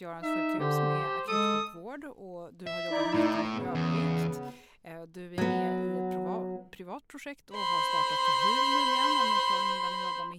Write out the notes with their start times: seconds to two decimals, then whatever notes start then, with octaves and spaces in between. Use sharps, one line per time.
0.22 D#4 E5
0.60 D3 G4 C5
1.28 G#3 A4 D#6
2.67 E5
2.91 D#4 E4 D5
3.14 A2
3.53 C#3 B3
3.75 E2
5.38 F#3 B3
7.55 C5 B5 C6